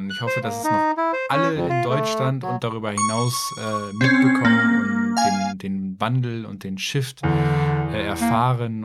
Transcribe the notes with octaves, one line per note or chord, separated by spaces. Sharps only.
F#6
C5
A#3
D#4
E4
C5
C#4
F2
F4
A3
F#3
C#6
C4 C#4
A#3
F5 G#5
E2 D3
A#3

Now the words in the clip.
Und ich hoffe, dass es noch alle in Deutschland und darüber hinaus äh, mitbekommen und den, den Wandel und den Shift äh, erfahren.